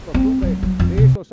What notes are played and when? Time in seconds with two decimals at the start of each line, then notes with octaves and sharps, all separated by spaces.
0.14 C4
0.42 F#3
0.63 F#3
0.80 F2
0.97 C3